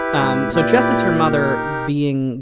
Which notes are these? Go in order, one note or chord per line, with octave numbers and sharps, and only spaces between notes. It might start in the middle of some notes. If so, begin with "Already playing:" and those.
Already playing: E4 G4 B4
G#2
A#2 E4 G4 B4 D5 G5
D#4 G4 A#4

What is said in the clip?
Um, so just as her mother, being